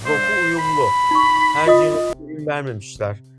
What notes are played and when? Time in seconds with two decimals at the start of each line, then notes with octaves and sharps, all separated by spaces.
0.06 C5
0.59 B5
1.11 D#4 C#6
1.66 F4 D#5 D#6